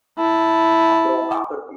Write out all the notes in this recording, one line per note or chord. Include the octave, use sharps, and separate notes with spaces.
E4 A5